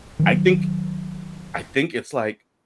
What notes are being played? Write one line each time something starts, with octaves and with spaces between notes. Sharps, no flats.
D#3 F#3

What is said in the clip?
I think, I think it's like,